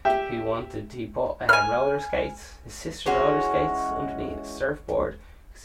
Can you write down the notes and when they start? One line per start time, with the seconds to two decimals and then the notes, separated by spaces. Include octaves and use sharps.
0.05 G4 E5 G5
1.49 G#5 F6
3.06 E3 G#3 C#4 F#4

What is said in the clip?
who wanted he put uh, roller skates, his sister's roller skates, underneath a surfboard because